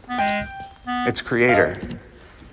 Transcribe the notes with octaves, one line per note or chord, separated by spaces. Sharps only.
B3
G#3 G5
B3
F5
D4 D#5